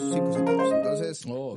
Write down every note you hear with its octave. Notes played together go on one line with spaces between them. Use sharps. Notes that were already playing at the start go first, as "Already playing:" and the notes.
Already playing: C#3
F3
C#3 G#4
A#4
G#3 C5
D#5
G#3 D#5